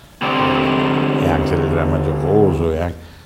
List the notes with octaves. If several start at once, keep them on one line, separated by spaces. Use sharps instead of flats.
D3 G3 C4 D5